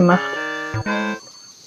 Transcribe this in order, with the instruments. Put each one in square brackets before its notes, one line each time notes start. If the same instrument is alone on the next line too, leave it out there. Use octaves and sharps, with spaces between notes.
[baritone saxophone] C#3 [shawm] D5
[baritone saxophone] D#3
[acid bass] A2
[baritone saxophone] A2 [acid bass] G#3 [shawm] C5